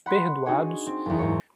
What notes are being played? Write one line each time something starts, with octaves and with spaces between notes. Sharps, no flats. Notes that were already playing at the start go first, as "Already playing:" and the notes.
F#5 B5 C6
D4 D#4 F#4 G#4 C#5
C4
F#1 E2
G#2 A#4 C#5